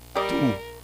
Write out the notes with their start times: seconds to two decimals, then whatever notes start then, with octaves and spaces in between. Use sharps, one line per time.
0.16 G3 G4 A#4 D5 D#5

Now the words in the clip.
tou,